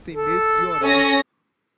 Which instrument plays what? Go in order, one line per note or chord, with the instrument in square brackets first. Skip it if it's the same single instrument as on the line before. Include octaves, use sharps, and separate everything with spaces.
[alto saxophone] A4
[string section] C#4 A#6